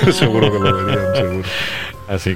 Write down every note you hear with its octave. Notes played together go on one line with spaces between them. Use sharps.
F#3
C5
E6
C#5
D7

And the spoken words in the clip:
seguro que lo verían, seguro. Así